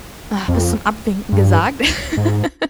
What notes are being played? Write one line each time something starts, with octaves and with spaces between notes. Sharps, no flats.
F2
G2
G#2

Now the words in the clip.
ah, bis zum Abwinken gesagt.